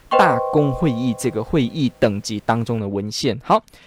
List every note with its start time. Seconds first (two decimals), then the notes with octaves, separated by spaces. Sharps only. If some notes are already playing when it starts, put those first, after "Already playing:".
0.11 B4 C5 D#5 G5 C6 C#6